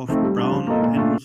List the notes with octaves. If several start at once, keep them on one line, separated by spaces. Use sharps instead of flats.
F3 A3 C4 D#4
G3
D4 F4
F3
A#3 F4 A4 D#5
A#2
A3 D4 F4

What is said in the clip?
auf Brown und Andrews